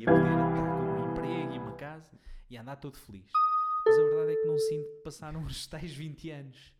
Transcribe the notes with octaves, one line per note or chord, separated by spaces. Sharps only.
C2 E3 G3 B3 F5 G#6
D#6
A4